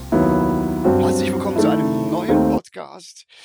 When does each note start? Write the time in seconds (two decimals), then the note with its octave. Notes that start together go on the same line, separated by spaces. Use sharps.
0.12 D#2 D#3 F#3 B3 E4
0.84 G2 F#3 C4 F#4
1.56 D#3 A3 E4
2.28 D#2 D#3 A3 C4 D#4